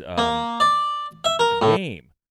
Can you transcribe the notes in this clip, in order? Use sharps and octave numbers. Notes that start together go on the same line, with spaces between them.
A#3
D5
E5
A#4
A2